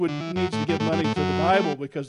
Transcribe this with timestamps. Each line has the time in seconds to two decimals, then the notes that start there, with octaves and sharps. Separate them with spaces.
0.08 D3
0.20 E3
0.36 F#2 F#3
0.52 A2 A3
0.68 G2 G3
0.80 A2 A3
0.92 G2 G3
1.04 A2 A3
1.16 F#2 F#3
1.53 A3
1.64 G3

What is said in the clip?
would needs to give money to the Bible because